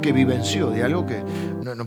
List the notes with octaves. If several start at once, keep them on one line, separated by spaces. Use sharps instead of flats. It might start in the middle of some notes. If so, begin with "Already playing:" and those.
Already playing: D#3 G3
G2
G2
G3
D#3
G2
G2
C4
G3
E3
E3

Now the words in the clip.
que vivenció, de algo que no,